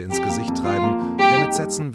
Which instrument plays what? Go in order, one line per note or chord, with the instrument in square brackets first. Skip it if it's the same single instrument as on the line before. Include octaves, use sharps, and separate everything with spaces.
[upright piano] F2 [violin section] G4
[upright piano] A#3
F2
[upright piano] F2 [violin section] F4
[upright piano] A#3
F2
[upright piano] G3 [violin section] G4
[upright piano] D#4
G3